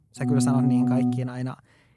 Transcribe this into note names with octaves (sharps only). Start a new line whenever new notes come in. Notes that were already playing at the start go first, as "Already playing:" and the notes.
B2 B3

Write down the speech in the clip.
sä kyllä sanot niihin kaikkiin aina